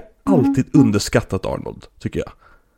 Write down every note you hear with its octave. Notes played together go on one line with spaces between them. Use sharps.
C#4
B3
C#4
C#4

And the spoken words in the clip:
alltid underskattat Arnold, tycker jag.